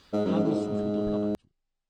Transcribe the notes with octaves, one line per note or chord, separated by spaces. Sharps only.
G#2
F#2
G#2
A2
G#2